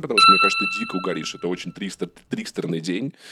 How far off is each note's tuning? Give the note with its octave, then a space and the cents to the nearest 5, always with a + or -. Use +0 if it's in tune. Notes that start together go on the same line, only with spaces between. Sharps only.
E6 +25